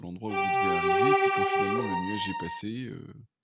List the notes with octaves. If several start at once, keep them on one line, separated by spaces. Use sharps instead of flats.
G4
A#5